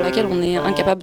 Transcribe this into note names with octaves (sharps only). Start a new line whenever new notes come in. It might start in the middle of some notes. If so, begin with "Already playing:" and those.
Already playing: C3
D3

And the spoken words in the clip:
laquelle on est incapable